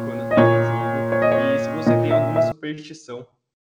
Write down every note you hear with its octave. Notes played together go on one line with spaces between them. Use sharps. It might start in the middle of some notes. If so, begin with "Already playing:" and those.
Already playing: A#2 C#5
D#5
A#2 C#5
C#5
D#5
C#5
A#2 D#5
E5
E5